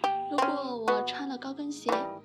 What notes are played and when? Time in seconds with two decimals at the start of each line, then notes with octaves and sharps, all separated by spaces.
0.04 G4
0.38 C4 C#4
0.88 B3 F#4
1.89 E3 G3